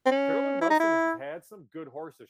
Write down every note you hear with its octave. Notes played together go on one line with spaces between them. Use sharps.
C4
C#4
E4
D#4
E4